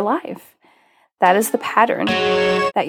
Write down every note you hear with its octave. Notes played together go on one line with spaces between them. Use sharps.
C#4 A4
G#2 F3 F#3 G#3 C#5 E7